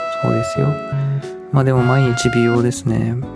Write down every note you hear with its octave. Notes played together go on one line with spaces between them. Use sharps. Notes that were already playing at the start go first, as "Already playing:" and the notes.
Already playing: E5
C#3
C3 F5
B2